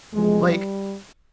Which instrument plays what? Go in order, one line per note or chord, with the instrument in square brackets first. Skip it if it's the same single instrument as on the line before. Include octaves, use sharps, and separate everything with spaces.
[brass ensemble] E2 C3 F3 G#3
G3